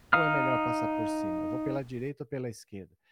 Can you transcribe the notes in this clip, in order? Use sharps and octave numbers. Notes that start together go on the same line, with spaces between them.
D#4 F5 D#6 F6